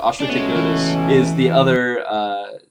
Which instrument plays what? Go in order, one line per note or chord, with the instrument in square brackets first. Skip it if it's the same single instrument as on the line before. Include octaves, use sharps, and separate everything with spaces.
[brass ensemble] C#2 B2 A3 C#4 [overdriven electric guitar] D4
[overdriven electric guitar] B3
G#3
F#3
E3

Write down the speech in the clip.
Austrotictotus is the other uh,